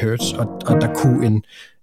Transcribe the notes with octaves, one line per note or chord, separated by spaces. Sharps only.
F#1 F#2 E3 A#3
D#3 A#3 D#4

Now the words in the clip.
Hurts, og, og der kunne en